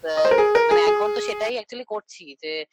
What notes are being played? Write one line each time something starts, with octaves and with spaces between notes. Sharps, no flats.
D#5
C5
A#4
G#4
A#4
G#4
G#4